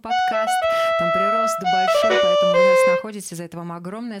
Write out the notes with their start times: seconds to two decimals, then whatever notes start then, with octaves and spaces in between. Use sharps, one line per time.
0.10 F#5
0.32 E5
0.47 F#5
0.62 E5
1.65 F#5
1.87 E5
1.94 D5
2.03 E5
2.10 F#4 B4 D5
2.54 C5